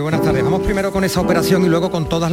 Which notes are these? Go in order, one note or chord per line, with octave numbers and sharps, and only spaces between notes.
C#3 E3 G3
E3 G3 B3